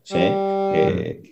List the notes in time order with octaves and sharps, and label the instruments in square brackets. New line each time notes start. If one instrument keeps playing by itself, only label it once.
[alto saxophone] G3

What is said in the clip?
¿sí? Eh, mm.